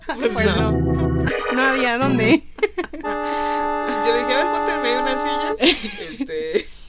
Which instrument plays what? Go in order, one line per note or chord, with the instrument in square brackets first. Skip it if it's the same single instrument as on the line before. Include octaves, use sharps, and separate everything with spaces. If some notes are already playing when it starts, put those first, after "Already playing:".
[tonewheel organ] F#4
E2 G3 A4 G6 A6
D#2 C3 E3 F#4
G#4 A#4 B4 D5 D#5 F#5
B2 F#3 G#3 B5 E6 G#6
[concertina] D4 G#4 A5